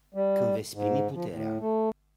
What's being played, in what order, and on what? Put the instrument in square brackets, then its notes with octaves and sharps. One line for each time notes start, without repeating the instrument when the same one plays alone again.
[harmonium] G3
G#2
F3
A2
A3